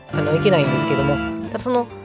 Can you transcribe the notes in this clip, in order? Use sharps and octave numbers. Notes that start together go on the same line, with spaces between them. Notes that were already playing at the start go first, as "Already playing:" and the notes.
G2 D3 F4
A2 E3 E4
F5